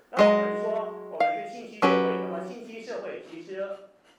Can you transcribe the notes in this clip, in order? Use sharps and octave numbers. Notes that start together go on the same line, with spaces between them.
F#3 G#3 D#5
F5
F#3 C#4 G4 B4